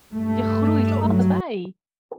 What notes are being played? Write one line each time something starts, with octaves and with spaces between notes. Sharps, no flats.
G2 A3
F#3